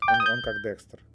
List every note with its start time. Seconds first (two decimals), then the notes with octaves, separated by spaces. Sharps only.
0.02 D6
0.08 G5
0.14 G6
0.20 D#6
0.26 G6